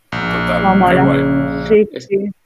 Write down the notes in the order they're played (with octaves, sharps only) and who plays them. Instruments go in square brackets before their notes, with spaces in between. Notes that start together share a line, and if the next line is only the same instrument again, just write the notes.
[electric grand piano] A#1
[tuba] C#3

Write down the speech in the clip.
Total, Oh, qué mola. guay. Sí, Es- sí.